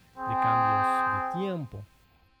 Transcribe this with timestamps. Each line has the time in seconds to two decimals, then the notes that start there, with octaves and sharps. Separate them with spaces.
0.18 C4 G#4